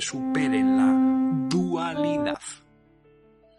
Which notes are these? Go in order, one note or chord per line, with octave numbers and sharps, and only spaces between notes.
C4
D4